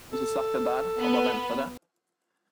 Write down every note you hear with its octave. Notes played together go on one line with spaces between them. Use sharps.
A4
B3 B4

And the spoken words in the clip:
Och så satt jag där och bara väntade.